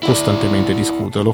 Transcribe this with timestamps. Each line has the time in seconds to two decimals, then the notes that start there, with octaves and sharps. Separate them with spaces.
0.03 E4 D5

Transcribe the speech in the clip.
costantemente discuterlo,